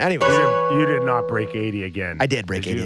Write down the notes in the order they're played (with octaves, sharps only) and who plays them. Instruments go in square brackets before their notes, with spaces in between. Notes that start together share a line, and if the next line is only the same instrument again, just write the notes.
[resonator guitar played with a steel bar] E3 B4 C#5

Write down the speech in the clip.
Anyways, You didn't. You did not break eighty again. I did break 80 you?